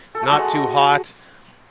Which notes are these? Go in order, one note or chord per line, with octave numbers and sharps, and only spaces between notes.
A4
A3
F#4
G#3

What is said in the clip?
It's not too hot.